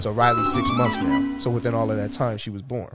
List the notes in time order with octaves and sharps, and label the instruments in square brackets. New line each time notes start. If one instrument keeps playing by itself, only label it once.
[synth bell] G4 [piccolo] E6
[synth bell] F#4
D4
C#4
[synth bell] B3 [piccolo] D6
[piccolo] C#6
[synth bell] A3 [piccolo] D6
[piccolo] E6
[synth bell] B3 [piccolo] B5
[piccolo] G5
[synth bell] C#4
[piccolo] B5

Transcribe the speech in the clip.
So Riley's six months now. So within all of that time, she was born.